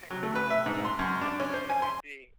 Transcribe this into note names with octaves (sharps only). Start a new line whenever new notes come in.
F#3
A3
B4
E5
G#2
C6
F#2
D4
C#4
C5
G#5
C6